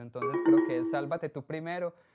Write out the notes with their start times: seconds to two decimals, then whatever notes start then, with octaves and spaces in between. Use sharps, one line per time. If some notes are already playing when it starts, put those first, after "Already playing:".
0.22 G#4
0.34 F4
0.46 E4
0.57 F4